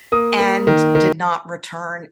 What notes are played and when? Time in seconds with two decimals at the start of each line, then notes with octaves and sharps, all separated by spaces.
0.12 A#3 D#6
0.39 A#3
0.67 D#3
0.95 D#3